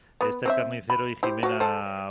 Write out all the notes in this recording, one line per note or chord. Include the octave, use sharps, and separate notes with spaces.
B3 B4
C4 C5 E5
B5
E4 G4 C5
F3 F#4
A4 C5